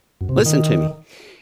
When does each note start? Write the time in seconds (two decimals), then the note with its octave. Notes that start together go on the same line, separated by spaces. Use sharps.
0.21 F#2
0.29 C3
0.38 A#2
0.46 D#3